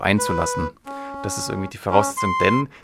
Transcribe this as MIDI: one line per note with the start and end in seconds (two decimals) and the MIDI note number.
0.18 0.67 71
0.86 1.68 61
1.90 2.10 61
2.17 2.60 84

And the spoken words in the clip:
einzulassen. Das ist irgendwie die Voraussetzung, denn